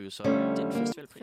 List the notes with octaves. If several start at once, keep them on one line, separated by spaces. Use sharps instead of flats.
F2 D3 G3 A3 C#4
A#3